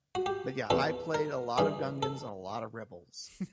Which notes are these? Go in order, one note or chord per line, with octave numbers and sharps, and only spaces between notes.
F#4
G4
E2 C3 E3 A4
A#4
G2 E3 G#4
A4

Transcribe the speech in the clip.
but yeah, I played a lot of Gungans and a lot of Rebels.